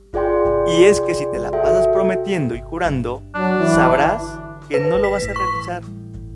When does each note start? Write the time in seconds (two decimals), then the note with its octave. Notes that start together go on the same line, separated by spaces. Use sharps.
0.14 F4 G#4 D5 G5 C6
1.53 F#4 A4 E5 G5
3.34 F#3 D4
3.58 E3
4.74 B4
5.04 B6
5.36 C#6